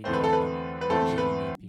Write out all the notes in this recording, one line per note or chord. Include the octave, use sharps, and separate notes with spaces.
E2 D3 A3 C4 C5
B4
A4
B4
B4
E2 D3 A3 C4 A4
B4